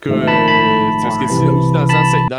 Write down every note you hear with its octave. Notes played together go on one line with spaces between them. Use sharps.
G#1 G#2 F3 A3
A5 B5
A5 B5
C2 C3 E3
A5 B5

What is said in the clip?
cas, euh, parce que Ouais. si, aussi dans le, sens, dans